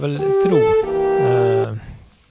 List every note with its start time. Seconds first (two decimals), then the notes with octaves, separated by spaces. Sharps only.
0.19 G4
0.51 A4
0.82 G2 E3 A#3 G4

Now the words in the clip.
väl tro. Eh,